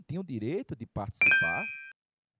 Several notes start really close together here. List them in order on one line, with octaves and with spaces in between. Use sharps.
D7 D#7 G6